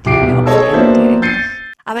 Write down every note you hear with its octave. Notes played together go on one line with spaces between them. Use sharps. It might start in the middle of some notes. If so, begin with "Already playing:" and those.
C2 G4 D6 C7 D7
B1 G3 B3
G#4 A4 C#5 D#5 A5 E6
A#3 B3 D4 F#4 C5 E5
G6 A6 C7 C#7 D#7